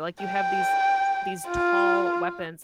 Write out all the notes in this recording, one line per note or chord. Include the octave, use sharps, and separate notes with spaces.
G5
F4